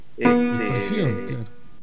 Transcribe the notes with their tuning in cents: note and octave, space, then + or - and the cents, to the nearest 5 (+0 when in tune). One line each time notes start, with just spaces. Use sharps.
B3 -35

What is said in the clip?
este, expresión, claro